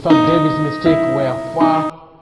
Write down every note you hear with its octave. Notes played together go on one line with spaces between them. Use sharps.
D#4
E4
D#4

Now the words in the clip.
fact, David's mistake were far